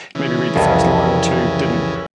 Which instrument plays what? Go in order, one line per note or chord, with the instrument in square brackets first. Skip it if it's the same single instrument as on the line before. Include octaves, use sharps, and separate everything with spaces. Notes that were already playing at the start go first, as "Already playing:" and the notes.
[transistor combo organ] C#3 E3
[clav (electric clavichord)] C2 F2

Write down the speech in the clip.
maybe read the first line or two, didn't